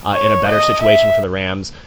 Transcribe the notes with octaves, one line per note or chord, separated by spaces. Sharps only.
C#5
D#5
E5